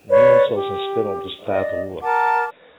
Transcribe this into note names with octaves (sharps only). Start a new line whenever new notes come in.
B4 C#5 D5
G4
D5 D#5
A#4 F#5 A5 D6